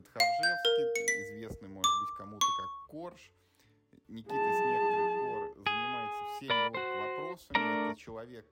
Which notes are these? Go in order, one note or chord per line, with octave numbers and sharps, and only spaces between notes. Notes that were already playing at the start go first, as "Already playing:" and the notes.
F5
G6
A#4
C#7
B6
D6
C#6
G#4 A5
G#4
A#4 D5 B5
F#4 C5
A3 D4 A#4 D5 A#5